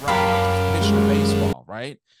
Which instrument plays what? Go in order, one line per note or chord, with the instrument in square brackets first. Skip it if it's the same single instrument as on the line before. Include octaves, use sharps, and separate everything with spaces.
[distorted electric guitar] F#2 [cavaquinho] G4 A5 B5 [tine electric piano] A#4 F5
[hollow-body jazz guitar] D#2 G3 G#3